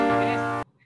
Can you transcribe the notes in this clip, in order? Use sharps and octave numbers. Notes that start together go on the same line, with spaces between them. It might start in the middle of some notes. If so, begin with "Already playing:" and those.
Already playing: G3 A#3 D4
A#2